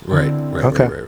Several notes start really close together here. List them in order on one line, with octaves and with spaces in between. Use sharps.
G4 D3 E4 C4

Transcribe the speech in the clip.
Right. Right. Okay. Right.